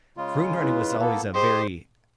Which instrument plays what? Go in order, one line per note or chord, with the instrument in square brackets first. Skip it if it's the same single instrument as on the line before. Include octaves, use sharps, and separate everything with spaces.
[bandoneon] C#3 G#3 F4
[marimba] E4 [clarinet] B4
[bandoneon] A#3 B3 A4 [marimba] F5
[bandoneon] G4 D#5 [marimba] G#4 [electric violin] C5 [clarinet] C6